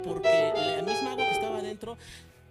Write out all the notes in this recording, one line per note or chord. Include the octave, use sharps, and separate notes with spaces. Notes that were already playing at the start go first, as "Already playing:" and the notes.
Already playing: F#4
G4
A#4 E5
A4
G#4
G4 F5
G4
G#4
A4 G#5
A4 G5
G#4
G4
F#4